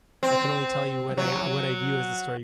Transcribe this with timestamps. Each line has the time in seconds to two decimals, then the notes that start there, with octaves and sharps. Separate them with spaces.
0.23 C4
1.18 F#3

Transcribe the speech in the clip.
I can only tell you what Okay, I I'll- what I view as the story.